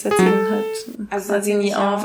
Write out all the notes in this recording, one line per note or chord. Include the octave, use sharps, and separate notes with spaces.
G#4
F#3
A4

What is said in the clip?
setze ihn halt Also quasi nie auf.